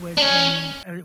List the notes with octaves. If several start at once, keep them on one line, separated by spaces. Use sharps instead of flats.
D4
C#4